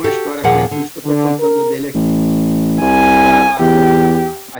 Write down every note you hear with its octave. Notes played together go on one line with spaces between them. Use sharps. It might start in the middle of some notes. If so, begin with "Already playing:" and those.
F#4 G4 A4
D#2 A#2 F3 F4 G#4 F#5
D3
D3
A#4
A1
C2 G#5
E2 G4